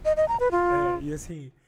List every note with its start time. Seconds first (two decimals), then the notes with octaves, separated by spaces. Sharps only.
0.05 D#5
0.17 D#5
0.28 A#5
0.40 B4
0.51 F4